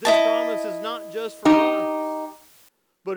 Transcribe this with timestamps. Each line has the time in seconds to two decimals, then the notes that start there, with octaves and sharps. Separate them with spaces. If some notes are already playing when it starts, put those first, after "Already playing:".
0.05 E4 D#5 A5
1.45 D#4 G4